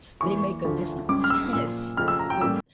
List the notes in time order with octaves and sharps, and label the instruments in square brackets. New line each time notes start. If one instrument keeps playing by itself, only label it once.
[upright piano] E2 E3 A#3 C#6
D2 D3 F3
C#2 C#3 G3 C#4 D6
F6
E6
A#2 F3 A#3 E6
F2 C#3 F3 A3 C#4 F6
E6
A#5
G5
A2 G3 A#3 C#4 E6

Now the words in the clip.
they make a difference. Yes, well,